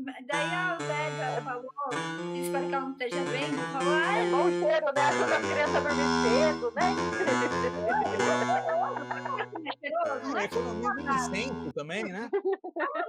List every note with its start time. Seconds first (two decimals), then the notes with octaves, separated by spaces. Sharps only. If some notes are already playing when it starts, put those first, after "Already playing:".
0.33 E3
0.80 D3
1.91 D3
1.95 E3
2.18 F3
3.12 F3
3.26 D3
3.41 D3
3.52 D3
3.57 E3
3.80 F3
4.03 F3
4.96 C3
5.11 B2
5.27 A2
5.42 G2
5.65 F2
5.89 E2
6.80 E2
6.97 F2
7.12 A2
7.27 B2
7.50 F2
7.73 F2
7.89 E2
8.04 G2
8.19 B2
8.66 B2
10.05 A2
10.51 F2
10.98 E2